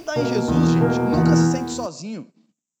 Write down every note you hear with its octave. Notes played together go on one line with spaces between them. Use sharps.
B2 A#3
E2
B2 A#3
E2